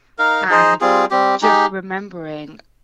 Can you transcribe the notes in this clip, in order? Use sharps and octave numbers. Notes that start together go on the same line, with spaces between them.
D#4 A#4 F5
D#4 G#4 C5 D#5
G3 C4 F4 G#4
G3 C4 G4
G#3 D#4 G4